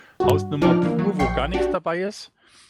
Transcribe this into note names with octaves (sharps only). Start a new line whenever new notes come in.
G2 F#4
F3 D4 D#4 D6 F6
E3 A#3
F#3
A#1 G5 C#6 C7
D4 F#4 G4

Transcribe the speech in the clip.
Hausnummer pur, wo gar nichts dabei ist.